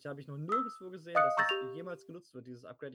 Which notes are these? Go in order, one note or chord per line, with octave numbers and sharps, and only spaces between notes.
D#6 E6
D#5 F5 D#6 F#6 C#7
A#5 C#6 E6 G6 A6 A#6
G4 C#6 F7